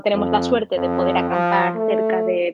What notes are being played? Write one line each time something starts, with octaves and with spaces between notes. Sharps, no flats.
F2
F2
F3
A3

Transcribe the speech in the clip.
tenemos la suerte de poder acampar cerca de,